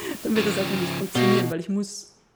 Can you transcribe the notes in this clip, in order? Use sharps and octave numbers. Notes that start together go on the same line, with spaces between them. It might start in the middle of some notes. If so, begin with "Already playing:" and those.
C#3 F3
B2 G3 A#3 F#4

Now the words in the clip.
dann wird das einfach nicht funktionieren, weil ich muss